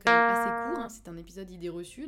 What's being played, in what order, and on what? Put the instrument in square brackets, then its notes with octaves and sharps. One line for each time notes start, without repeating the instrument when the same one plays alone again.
[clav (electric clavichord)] A#3